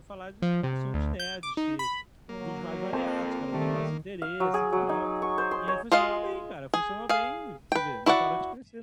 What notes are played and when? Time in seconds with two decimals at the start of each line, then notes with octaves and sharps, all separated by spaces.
0.42 F3
0.63 C3
0.94 D2
1.19 G6
1.43 D6
1.57 D#4
1.79 B5
2.29 F#3 A#3
2.93 F2 C4
3.49 D#3 G3 A3
4.22 F5
4.40 F#3
4.54 G#4
4.72 F#3
4.89 D#4
5.22 C#6
5.38 C5
5.51 C6
5.68 C#5
5.92 G#3 F4 D#5 F5
6.74 G#4
7.09 G#4 F5
7.72 B4 G5
8.06 E4 F#4 D5 F#5